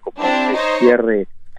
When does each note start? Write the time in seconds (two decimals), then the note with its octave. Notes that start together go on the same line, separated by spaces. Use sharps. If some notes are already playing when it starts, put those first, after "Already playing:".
0.19 C4 D4 E4 G4
0.55 D#4 C5 C#5 D#5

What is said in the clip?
como el cierre